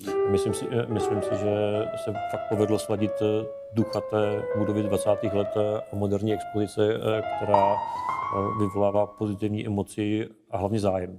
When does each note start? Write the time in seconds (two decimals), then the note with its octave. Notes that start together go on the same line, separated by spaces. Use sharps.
0.07 G4
0.49 A4
0.91 G#4
0.97 G4
1.00 F#4
1.16 D#5
1.22 D5
1.31 D#5
1.74 E5
2.15 F5
2.35 E5
2.56 D5
2.98 C#5
3.81 C5
4.22 B4
4.38 B4
4.51 C5
4.63 C#5
4.84 C#5
5.05 D5
5.25 E5
5.35 D#5
5.45 E5
6.30 F5
7.13 E5
7.23 F5
7.32 G#5
7.43 A5
7.54 A#5
7.96 B5
8.09 C6
8.22 C#6